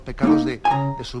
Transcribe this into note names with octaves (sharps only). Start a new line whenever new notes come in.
A#3 D#4
G#5
C#3 A#5